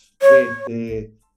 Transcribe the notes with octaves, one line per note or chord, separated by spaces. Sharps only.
C#5